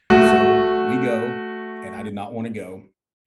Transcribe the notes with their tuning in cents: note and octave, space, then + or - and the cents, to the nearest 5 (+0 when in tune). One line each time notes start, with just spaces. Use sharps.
A3 +0 F#4 +0